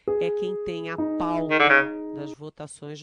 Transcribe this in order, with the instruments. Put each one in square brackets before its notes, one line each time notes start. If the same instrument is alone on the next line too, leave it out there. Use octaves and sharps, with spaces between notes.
[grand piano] G#4
D#4
[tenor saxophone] D#3
D3
C#3